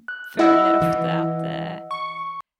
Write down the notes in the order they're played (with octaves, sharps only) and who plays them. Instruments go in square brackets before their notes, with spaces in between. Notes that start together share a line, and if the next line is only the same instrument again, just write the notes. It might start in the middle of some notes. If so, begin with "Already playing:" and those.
[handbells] F#6
[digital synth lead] E4 [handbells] D#5 F#5 E6
[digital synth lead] E3
C#6